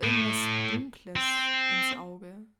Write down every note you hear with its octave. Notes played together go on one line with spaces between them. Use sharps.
A2
C4